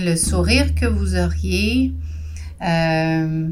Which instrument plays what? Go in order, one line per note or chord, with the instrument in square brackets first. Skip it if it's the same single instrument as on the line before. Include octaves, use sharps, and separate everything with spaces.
[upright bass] D#2 C#4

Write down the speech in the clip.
le sourire que vous auriez. Euh,